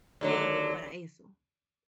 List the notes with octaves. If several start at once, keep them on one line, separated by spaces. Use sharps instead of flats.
D#2 D3 F#3